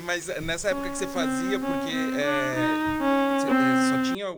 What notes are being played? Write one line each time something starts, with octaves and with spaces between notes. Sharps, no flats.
C#4
C4
C#4
C4
D4
D#4
C#4
C4